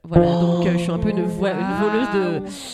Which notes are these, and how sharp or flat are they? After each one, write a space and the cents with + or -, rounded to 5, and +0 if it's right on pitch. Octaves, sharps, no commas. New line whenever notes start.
F3 -25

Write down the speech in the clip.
Voilà, donc je suis un peu une, voix- une voleuse de,